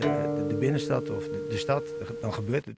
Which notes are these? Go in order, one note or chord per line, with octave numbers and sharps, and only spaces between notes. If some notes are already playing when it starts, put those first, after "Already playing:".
D3 A#4